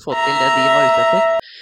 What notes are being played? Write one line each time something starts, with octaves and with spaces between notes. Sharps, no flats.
E5 A#5